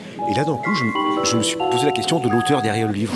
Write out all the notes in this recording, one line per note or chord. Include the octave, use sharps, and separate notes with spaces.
D5 G#5
C6 C#6 F6 B6 C7
D#4 G4 G5 B5 C#6 F#7
E4 B4 D5 E6 F#7
F#4 F5 F#5 A5 F7
F#5 D#6 G#6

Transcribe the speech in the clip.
Et là, d'un coup, je, me- suis posé la question de l'auteur derrière le livre.